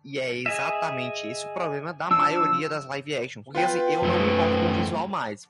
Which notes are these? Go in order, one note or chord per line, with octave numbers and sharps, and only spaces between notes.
G#4 D#5 E5
F3 D4 E6
B3 F4 B4 G5
F#2 A3